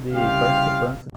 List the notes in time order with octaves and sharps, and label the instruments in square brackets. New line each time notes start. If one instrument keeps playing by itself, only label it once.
[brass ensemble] C2 C#3 F4 G4 F5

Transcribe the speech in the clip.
de participantes